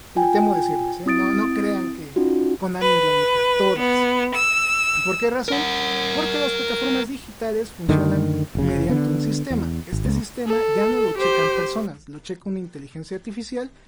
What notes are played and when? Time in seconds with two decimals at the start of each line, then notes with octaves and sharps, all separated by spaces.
0.16 F4 G5 G#5
1.06 C4 E4 D#6 A6 D7
2.16 C#4 D#4 F4 F#4
2.82 B4
3.77 B3
4.34 E6
5.48 A#4 F#5
7.88 F#2 D3 D#3 A3
8.55 F1 C#3
8.89 D3 B3
9.50 E2
9.92 G#1
10.05 C#2
10.47 A4
11.18 G4 C5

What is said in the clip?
Me temo decirles, ¿eh? no, no crean que Konami es la única, todas. ¿Por qué razón? Porque las plataformas digitales funcionan mediante un sistema. Este sistema ya no lo checan personas, lo checa una inteligencia artificial